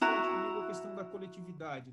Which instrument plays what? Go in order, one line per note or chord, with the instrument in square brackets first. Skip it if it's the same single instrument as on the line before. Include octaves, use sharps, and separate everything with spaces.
[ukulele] E4 F#4 A#5